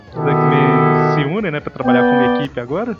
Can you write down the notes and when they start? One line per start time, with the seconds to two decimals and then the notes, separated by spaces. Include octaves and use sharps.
0.14 B2 D#3 B3 E4 G4 A4
1.84 B3 D5 G5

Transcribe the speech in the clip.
os X-Men se unem, né, pra trabalhar como equipe agora.